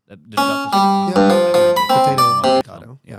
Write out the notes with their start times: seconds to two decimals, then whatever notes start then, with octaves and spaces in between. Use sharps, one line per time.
0.38 C#4
0.73 G3
1.16 G2
1.30 F3
1.54 F3
1.77 B5
1.90 C4
2.18 D5
2.44 C3